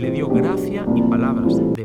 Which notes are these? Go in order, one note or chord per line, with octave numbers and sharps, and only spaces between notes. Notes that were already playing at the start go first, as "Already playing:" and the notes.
Already playing: G#2 E3 G#3 C4 F4
B2 F#3 B3 D4 G4
C2 A#2 F3 A#3
A2 E3 G3 C4 F4